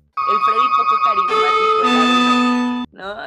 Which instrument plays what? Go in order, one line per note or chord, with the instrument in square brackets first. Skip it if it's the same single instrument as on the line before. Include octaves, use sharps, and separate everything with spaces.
[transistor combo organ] C#6 D#6
[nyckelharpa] A4 [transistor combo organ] D#6
[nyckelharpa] B3 A5